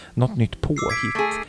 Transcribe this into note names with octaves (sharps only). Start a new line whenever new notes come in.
D6 E6 C7
G#6 B6 D7
A3 G#4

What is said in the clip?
något nytt påhitt